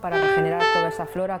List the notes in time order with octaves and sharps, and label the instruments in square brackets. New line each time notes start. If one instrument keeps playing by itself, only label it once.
[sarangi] G4
A4